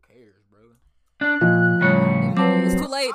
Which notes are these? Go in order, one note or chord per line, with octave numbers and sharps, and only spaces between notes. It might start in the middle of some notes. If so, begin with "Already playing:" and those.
D4 F#6
A#2 F3 D#5
A2 C#3 G3 C#5
F#3 C4 B4 A5 D6